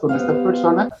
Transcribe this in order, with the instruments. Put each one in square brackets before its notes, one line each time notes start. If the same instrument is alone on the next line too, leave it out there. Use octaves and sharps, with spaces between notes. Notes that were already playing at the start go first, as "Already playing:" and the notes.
[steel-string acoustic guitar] B3 G4 C5 F5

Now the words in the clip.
con esta persona